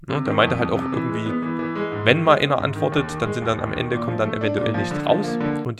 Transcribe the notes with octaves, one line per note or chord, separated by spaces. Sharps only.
C3
D#3
F2
F2
C3
E3
G#3
B3
E3
E3
G#3
G#2
D#3
G#3
C4
G#2
D#3
D#2
D#3
G#3
D#2
D#2
D#3
A#2
F3
A3
D4
A#2
F3
D3
F3
A#3
D3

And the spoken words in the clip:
Ne? Der meinte halt auch irgendwie, wenn mal einer antwortet, dann sind dann am Ende kommt dann eventuell nichts raus und